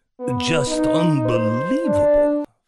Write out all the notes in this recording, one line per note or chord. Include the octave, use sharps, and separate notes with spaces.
B3
D#4
C5
D4